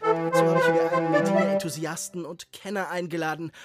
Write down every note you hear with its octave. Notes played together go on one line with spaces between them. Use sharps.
E3 A4
E3 C5
C5
E3 B4
E3 C5
D5
G3
E5